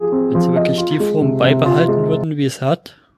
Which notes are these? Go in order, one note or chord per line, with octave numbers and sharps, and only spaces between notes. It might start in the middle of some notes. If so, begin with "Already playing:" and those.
Already playing: F3 G#4
C4
F3
D#5
F4
G#3
C3
C3
F4
G#3